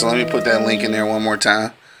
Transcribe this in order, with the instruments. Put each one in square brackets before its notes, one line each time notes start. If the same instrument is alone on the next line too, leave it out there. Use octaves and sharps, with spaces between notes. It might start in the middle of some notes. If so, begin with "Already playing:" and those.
Already playing: [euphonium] E3 [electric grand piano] E5
[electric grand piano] D#5
D#5
[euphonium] G#3 [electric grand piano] D#5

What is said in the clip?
So let me put that link in there one more time